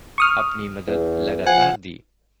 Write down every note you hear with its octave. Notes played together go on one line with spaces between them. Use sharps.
C#6 D#6 F6
E2
F3 F#5 G#5